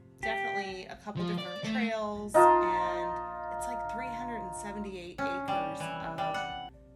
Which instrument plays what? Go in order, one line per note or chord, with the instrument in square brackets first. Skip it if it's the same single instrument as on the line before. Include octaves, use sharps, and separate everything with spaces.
[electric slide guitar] G4
[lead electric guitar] F3
D5
A3
[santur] D#4 F4 A5 C6
[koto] C#4
G3
E3
G3
F#5